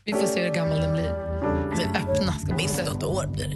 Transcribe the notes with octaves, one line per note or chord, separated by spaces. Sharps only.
A3 C#4 G4 D5
C#3 G3 D4 A4
C#5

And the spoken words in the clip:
Vi får se hur gammal den blir. Vi öppna ska Minst något år blir det.